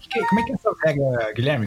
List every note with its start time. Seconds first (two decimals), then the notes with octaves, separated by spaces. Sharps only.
0.12 G5
0.18 F5
0.23 A#5